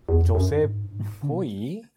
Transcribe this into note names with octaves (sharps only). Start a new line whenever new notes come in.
E2
F2
F#2
G2
G#2
G2
G#2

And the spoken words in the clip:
女性っぽい？